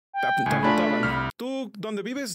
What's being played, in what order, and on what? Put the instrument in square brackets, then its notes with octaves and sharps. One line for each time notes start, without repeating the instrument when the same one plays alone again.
[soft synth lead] G5
[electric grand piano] C#2 A2 [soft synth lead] G#5
[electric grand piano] A3 D4 F4 [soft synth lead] B5
[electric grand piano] C2 F6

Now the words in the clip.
te, te anotaban, tú, ¿dónde vives?